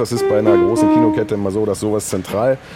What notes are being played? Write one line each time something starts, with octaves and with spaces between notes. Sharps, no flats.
G4
F4
D#4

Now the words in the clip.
Das ist bei einer großen Kinokette immer so, dass sowas zentral